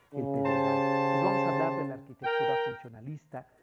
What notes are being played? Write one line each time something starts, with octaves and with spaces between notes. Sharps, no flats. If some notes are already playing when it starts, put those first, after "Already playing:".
C#3
G4 C5 A5
A#4 G5